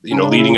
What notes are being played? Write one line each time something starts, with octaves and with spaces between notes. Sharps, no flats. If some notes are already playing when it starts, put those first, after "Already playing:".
C#3 C#4
D4
D#4
E4